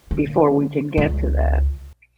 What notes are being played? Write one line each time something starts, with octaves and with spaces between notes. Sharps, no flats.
D3
C#2